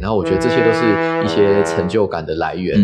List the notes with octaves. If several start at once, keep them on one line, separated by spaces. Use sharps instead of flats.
E3
E2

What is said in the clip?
然后我觉得这些都是一些成就感的来源。